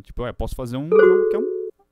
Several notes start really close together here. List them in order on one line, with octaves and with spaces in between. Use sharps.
A4 G#4 C5 F#4